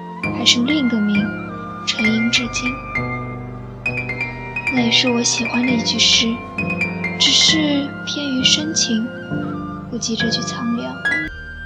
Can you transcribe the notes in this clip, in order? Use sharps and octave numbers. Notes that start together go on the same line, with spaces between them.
G#2 F3 D7
C7
G#2 F3 D7
D7
B2 C7
D7
D#7
D7
B2 C7
B2 D#7
D7
C7
D7
D#7
D7
B2 C7
D#7
D#7
D7
D#7
C7
G2 F3 D7
D7
G2 F3 D#7
D#7
D7
C7
C7
C7
G#2 F3 B6
G#2 F3
G2 D3 F3
G2 D3 F3 G#6
G#6
D#3 B6